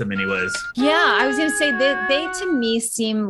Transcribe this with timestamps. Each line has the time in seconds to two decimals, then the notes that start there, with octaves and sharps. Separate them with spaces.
0.16 F6
0.79 G#4 D#6
1.17 G#6
1.72 F#4
2.25 F#6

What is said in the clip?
in many ways. Yeah, I was going to say that they to me seem